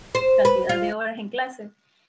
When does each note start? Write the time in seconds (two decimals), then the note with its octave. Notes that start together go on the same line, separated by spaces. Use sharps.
0.15 C5
0.45 B4
0.69 F4